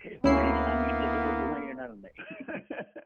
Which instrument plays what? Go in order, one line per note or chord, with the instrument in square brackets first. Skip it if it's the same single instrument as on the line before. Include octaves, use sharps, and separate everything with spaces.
[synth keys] D2 E4 C7 [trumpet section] A#3 B3 [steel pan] C#4